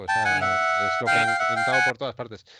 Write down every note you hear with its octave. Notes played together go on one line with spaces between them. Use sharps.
G5 A5
F#5 G#5
E5 F#5
F5 G5
F5
E5 F#5
F5 G5
F#5 G#5